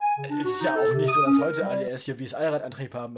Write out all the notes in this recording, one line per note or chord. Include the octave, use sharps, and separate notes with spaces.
G#5
C#3
D4
F#4
D#4
A4
C3
D#6
C#4
A#4
G3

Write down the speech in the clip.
es ist ja auch nicht so, dass heute alle SUVs Allradantrieb haben.